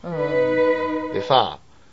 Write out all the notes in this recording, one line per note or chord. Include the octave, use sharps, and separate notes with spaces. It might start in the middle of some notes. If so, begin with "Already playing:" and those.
D#4 B4